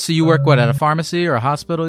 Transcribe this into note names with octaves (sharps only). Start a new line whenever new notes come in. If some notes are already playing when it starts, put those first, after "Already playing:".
C#3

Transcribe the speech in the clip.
So you work what at a pharmacy or a hospital?